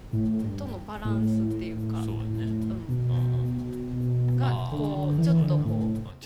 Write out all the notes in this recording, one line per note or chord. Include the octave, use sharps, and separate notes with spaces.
A2
G2
A2
B2
D3
D3
E3
D3
A2